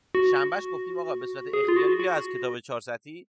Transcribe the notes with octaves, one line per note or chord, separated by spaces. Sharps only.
F#4
G#4
F4
F#4
F#4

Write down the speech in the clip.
شنبهش گفتیم آقا به صورت اختیاری بیا از کتاب 400